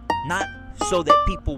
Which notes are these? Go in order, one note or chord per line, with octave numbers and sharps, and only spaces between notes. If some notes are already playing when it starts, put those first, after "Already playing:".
A#5
G5
G#4
D5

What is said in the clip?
not so that people